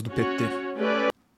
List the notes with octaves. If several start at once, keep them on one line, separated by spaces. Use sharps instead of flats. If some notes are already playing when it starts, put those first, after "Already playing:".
C#4 F#4 C#5
A3 C#4 G4 B4 D5